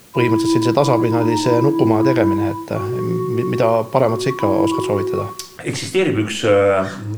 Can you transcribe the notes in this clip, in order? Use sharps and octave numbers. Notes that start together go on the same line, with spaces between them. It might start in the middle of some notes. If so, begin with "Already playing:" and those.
E4
E4
D#4
E4
F#4
F#4
E4
F#4